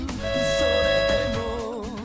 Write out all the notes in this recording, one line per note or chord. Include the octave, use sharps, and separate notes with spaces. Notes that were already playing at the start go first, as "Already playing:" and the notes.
C#5 E5 G#6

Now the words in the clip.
それでも